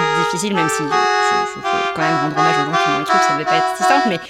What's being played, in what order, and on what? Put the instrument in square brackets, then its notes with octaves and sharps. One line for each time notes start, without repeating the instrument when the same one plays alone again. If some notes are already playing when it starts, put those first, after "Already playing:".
Already playing: [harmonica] G#4 A#4
G4 A4
F#4 G#4
F4 G4
E4 F#4
F#4 G#4
F4 G4
E4 F#4
E4 F#4
E4 F#4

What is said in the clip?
difficile, même si euh, je, veux quand même rendre hommage aux gens qui l'ont écrit, ça devait pas être si simple, mais